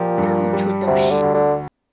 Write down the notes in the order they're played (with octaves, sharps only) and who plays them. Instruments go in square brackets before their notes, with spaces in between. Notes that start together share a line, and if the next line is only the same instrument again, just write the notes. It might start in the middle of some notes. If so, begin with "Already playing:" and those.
Already playing: [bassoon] A#2 [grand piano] F3 G4
[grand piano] G2
G3
[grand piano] D2 [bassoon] C3
[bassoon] D3
[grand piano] D2
[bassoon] D3